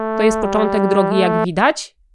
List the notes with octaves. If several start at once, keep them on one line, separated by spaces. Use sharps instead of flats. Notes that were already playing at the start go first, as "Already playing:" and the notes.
Already playing: A3
G3
A3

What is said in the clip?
to jest początek drogi, jak widać,